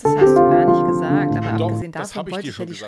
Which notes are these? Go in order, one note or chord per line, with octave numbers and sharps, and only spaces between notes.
D3 A4
C4 G4
F4
D3 F4
F3 F4
F3
D3
A2
A2